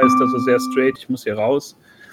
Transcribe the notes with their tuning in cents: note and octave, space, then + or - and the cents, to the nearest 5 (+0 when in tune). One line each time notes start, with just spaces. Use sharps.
C4 -30 D6 +0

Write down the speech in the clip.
ist da so sehr straight, ich muss hier raus.